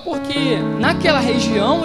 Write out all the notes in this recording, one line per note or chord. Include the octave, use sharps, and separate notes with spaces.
C#4
D#3
A3
F#2
C#4
D#3
A3